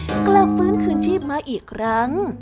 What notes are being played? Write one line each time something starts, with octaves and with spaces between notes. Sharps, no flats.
G#2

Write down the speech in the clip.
กลับฟื้นคืนชีพมาอีกครั้ง